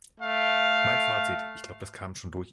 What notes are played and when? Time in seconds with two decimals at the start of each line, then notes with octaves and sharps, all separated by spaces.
0.19 A3 F5